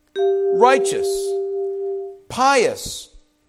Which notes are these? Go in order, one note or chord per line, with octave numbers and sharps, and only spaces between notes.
G4 F5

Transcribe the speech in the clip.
righteous, pious,